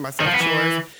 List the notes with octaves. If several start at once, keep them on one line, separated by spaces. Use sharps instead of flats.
D#3
F3
B3
E3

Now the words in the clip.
myself chores.